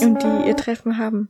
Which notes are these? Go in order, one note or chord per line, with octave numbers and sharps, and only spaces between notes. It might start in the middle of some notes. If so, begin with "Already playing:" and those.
Already playing: C#4
C#4
D4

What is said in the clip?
und die ihr Treffen haben.